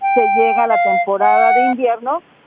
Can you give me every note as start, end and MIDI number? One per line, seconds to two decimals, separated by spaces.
0.01 0.67 79
0.69 1.01 77
1.20 1.70 78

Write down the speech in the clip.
se llega la temporada de invierno